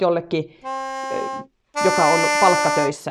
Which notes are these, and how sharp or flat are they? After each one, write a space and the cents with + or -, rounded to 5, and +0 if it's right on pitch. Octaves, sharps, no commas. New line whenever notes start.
C4 +30
D4 +15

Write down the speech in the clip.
jollekin, joka on palkkatöissä,